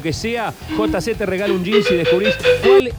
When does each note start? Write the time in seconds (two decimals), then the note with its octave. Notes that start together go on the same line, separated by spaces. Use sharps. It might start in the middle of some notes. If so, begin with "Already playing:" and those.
0.69 D#4
1.46 F4
1.72 G#4
1.85 B4
2.05 B4
2.24 C5
2.44 B4
2.63 G4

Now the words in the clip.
que sea. JC te regala un jean si descubrís cuál